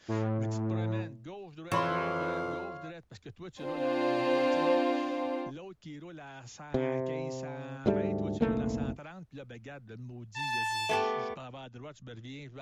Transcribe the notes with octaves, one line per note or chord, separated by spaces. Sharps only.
A2
F2 E3 C#5 F5 B5 C6
C4 D4 F4 C5
C3
D2 G#2 G3 A3
F#1 B1 A3 A#3
A5
A3 B3 G4